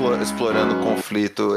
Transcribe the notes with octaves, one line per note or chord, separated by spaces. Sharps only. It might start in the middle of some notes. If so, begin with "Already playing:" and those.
Already playing: C#2 C#3 G#3 E4
G#2 F#3 C#4 F#4 B4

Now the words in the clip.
explorando o conflito